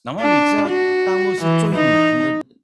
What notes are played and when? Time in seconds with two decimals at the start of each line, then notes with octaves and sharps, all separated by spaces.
0.20 D4
0.69 F#4
1.41 E3
1.75 D#4